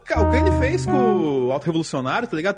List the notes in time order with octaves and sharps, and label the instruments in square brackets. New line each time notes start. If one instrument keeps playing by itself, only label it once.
[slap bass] E2 [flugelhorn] D#4
[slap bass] C3
[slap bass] G#3 [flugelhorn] F#4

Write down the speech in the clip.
o que ele fez com o Auto Revolucionário, tá ligado?